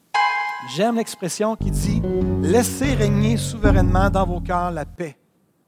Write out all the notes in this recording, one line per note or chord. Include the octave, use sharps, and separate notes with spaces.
G#5 B5 C6 G6
G1
A1
F#3
F#2
F#1 G#2
E1 E2 G#2 C#4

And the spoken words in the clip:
J'aime l'expression qui dit Laissez régner souverainement dans vos cœurs la paix,